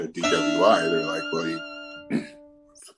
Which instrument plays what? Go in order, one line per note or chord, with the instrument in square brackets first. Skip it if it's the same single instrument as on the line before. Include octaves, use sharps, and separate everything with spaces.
[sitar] D4 [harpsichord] E5 [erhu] F6